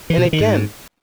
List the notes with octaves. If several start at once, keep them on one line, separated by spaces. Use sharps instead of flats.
E3
B2
E3
D#3
G#2